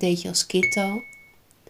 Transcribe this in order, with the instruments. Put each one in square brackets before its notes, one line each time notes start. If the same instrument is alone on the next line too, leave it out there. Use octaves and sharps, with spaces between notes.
[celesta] C#7